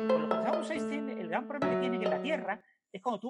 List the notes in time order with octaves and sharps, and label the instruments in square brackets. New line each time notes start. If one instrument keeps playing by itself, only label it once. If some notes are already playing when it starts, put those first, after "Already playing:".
Already playing: [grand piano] A3
[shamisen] C5
E5
D#5
[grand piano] A3
[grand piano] F#3 [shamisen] E5
[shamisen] D#5